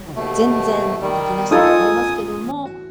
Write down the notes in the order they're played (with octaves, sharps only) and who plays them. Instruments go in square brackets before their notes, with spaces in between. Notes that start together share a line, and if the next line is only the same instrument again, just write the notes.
[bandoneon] D#2 B2 A3
D#3 G3
[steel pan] D#4 F4 A4 [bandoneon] G#5 D#6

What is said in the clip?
全然敵なしだと思いますけれども